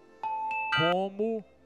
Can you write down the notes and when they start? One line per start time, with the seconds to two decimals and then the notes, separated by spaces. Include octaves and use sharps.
0.23 A5
0.51 E7
0.72 D#6 F6 G6 B6 D7 F#7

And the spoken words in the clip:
como